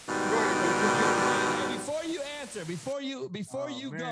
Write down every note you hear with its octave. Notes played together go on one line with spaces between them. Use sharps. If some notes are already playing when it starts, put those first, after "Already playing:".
G#2 B2 D#3 G3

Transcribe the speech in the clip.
go ahead, B. Go Hey, ahead. hey, hey, before you answer, before you before Oh, you man.